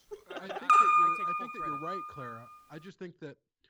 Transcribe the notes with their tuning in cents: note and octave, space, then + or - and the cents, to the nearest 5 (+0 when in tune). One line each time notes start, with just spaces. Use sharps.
D#6 -40